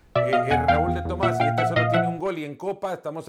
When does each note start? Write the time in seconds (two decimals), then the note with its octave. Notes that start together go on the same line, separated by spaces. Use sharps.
0.15 B2 D5 E5
0.33 B2 D#5 F5
0.51 E2 F#5 G#5
0.68 E2 F5 G5
0.87 E2
1.05 E2
1.23 A#2 E5 F#5
1.40 A#2 F5 G5
1.58 F3 E5 F#5
1.76 A#2 D#5 F5
1.94 F3 E5 F#5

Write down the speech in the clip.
eh, es Raúl de Tomás y este solo tiene un gol y en Copa estamos